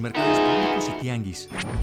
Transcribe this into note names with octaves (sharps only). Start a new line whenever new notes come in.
B3 D#4 F4 G#4 E5